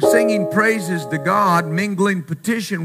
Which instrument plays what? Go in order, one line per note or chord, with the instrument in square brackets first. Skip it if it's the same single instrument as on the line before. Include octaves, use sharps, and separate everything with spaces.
[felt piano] E4 G#4 C#5 D#5